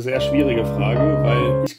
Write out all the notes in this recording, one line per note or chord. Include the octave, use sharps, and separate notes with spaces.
C#2 D5
C#2
C#2
C#3
C#2 D#5
C#3
C#5
C#3 C5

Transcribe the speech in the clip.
sehr schwierige Frage, weil ich